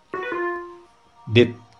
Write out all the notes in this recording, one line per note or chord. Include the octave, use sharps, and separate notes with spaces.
F#4
B4
F4